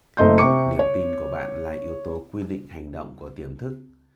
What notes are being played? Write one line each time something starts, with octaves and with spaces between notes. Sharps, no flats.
F#1 A3 D#5 C6 G6
C3 C#6 D6 C#7
C#5